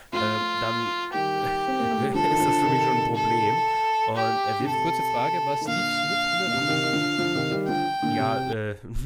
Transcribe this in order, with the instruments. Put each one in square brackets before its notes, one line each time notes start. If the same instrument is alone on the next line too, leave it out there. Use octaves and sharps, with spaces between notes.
[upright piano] F3 A3 [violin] F4
[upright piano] D#3 G3 [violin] G4
[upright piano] C4
A#3
A3
G3
[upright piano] D3 F3 [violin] A4
[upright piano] D#3
D3 F3
C3 D#3
[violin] A4
G4
[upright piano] D3
[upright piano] C3 [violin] A4
[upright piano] D#3
[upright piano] A#2 D3 [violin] F5
[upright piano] A#2
C3
D3
C3 D#3
D#3
D3 F3
D3 F3
C3 D#3
D#3 G3
[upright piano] D3 F3 [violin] G5
[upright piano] A#2 D3
C3